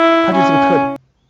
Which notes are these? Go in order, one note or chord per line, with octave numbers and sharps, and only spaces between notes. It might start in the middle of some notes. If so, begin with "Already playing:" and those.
Already playing: E4
C#4